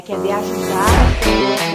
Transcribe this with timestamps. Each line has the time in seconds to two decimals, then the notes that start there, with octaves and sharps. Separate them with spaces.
0.12 F#2
1.25 A2
1.40 C3